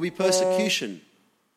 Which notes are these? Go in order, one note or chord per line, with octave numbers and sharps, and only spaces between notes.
F#3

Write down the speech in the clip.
be persecution